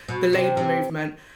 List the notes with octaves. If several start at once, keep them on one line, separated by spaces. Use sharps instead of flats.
B2
C3
C3